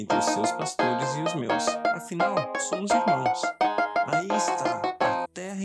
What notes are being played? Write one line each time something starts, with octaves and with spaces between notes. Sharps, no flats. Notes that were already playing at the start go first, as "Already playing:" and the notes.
F3 A#3 D#4 A#4
D#4
F4
F#4
F3 A#3 D#4 G#4
C5
D#5
D#3 A#3 D#4 C#5
D#5
F5
G#3 C4 F5
D#5
C#5
D#5
F3 A#3 D#4 F5
F5
F#5
F5
G#3 D#4 F#5
F5
F5
F5
F3 G#3 D#4
F#4
F4
F#4
F3 C4 D#4 C#5